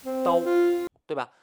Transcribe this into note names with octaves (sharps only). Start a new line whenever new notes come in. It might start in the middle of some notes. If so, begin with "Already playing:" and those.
C4
F4